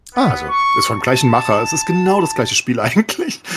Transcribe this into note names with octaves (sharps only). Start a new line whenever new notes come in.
B3
C#6
A5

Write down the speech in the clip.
Ah. Also ist vom gleichen Macher. Es ist genau das gleiche Spiel eigentlich.